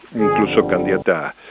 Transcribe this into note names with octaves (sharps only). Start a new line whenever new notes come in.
G1 F2 D3 G3 G#4